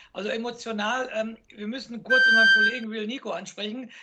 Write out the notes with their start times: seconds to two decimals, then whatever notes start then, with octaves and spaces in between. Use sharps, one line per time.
2.10 G6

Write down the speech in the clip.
Also emotional, ähm, wir müssen kurz unseren Kollegen Real Nico ansprechen.